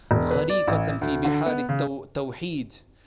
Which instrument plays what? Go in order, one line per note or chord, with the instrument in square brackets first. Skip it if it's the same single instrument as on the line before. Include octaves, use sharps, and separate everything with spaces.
[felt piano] E1
B4
D5
A1
D2
D3
B3
C#3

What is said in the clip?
غريقه في بحار التوحيد